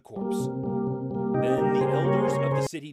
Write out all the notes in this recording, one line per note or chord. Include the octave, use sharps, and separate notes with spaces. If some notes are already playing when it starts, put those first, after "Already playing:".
G3 A#3
C3
G3 A#3
C3
G3 A#3
C3 D#4 G4
G3 A#3 G4 A#4
C#3 G#4 C5
G4 A#4
G3 A#3 A#4 C#5
G#4 C5
C#3 A#4 C#5
G#4 C5